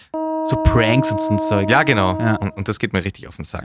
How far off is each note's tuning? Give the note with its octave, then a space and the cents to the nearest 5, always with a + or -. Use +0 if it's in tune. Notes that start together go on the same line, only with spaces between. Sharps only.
D#4 +30
D#4 +25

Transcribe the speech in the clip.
So Pranks und so ein Zeug. Ja, genau. Ja. Und, und das geht mir richtig auf den Sack.